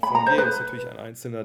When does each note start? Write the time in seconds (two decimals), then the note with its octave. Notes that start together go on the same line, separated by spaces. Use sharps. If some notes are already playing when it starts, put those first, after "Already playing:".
0.03 B5
0.15 A#5
0.26 C5
0.38 B4